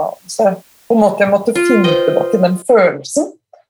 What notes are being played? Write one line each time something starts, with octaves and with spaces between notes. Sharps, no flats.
F4
B4 C5 D#5 G5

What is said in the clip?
Så på en måte jeg måtte finne tilbake den følelsen.